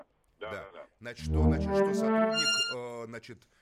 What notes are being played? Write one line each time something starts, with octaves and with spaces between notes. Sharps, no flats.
D#2
G3
A3
F6